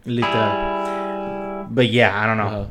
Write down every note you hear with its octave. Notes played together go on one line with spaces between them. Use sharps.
G3 E4 G#4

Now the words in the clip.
Literal. But yeah, I don't know.